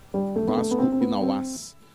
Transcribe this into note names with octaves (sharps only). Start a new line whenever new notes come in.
G3
A3
B3
A3
B3
C4
C4
B3
C4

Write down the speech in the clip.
Vasco e Nauás.